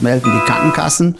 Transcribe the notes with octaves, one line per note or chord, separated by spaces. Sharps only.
E4 F4 B4 E5 D#6 D#7